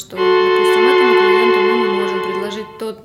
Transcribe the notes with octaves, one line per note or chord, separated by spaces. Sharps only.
F#4 A4 C6